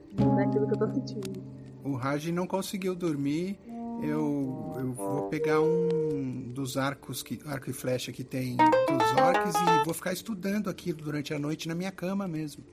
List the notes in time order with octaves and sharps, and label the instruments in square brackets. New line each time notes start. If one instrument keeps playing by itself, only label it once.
[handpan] C3 G#3 C#4
[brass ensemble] A#3
D#3
G2
A#4
[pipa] D#4
C5
E4
A4
C4
G#3
G#4
A4